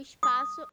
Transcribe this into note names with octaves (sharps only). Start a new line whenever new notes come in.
D#6